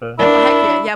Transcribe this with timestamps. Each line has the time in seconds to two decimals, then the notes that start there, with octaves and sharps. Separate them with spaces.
0.19 D4 E4 A#4